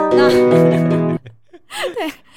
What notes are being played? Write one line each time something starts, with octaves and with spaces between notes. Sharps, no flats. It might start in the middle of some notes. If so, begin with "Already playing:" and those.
Already playing: G3 D#4 G4
B2
B2
E3
E3
G#3